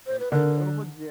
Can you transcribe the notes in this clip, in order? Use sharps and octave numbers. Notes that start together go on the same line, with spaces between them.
C5
B4
D3 A#4